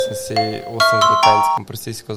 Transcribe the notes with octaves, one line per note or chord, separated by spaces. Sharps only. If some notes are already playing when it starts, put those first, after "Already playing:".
Already playing: C5
F5
E5 C#6 F6
C6 E6
G5 A#5 C#6